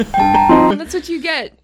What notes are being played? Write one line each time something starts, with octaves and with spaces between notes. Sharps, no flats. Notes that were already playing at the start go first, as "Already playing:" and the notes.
G5
G2 A5
A#5
F3 C4 D#4 C6